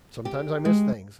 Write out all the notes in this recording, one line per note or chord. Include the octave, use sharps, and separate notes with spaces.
G4
G#3